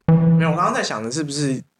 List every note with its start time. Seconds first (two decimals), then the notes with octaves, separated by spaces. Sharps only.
0.08 E3